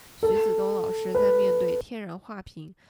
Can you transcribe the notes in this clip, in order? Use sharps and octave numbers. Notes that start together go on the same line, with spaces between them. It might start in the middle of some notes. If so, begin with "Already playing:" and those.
A4
B4